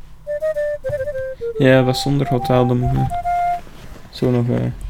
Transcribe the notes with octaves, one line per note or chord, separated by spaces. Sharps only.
D5
D#5
D5
C5
D5
C5
D5
C5
A#4
A4
G5
F5
G5
F5
G5
F5
F5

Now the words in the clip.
Ja, is zonder hotel, dan je zo nog eh